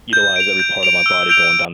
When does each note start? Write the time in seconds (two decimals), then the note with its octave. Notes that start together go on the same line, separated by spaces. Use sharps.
0.13 G6
0.36 D7 F7
0.59 G6
0.83 D7 F7
1.06 E6
1.29 G6 D7 F7